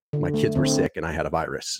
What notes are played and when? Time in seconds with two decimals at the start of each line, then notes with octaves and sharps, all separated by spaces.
0.13 D3
0.34 A3
0.55 D3 C4